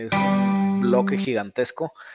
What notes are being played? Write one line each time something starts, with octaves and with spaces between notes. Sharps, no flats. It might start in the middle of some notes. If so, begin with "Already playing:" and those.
G3